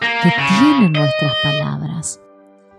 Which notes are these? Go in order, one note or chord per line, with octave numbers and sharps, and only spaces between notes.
A#3
C#3
D#5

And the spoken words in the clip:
que tienen nuestras palabras.